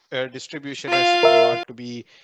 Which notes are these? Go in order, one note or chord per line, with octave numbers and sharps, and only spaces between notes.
F4 F5
A#4 E5